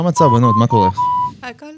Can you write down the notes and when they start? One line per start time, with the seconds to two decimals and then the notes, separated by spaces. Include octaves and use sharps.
0.17 B5
0.43 C6
0.70 A#5
0.97 B5